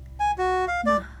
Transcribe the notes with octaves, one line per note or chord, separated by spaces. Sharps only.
G#5
F#4
F5
D5